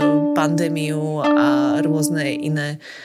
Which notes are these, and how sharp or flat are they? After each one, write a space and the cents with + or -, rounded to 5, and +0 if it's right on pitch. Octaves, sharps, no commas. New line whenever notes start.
D4 -5
D4 +10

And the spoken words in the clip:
pandémiu a rôzne iné